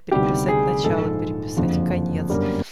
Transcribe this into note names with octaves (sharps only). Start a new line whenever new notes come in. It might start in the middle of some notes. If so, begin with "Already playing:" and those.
D2 C3 D#3 G3 B3 G4
G#4
A#1 G#2 F3 G#3 A4
F#1 F2 D3 F3
G1 F#2 D3 G3 A#3